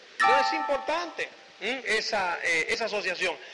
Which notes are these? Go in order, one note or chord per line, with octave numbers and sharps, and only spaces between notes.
G5 A5 D6 E6 A6 A#6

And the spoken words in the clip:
Entonces es importante esa, eh, esa asociación.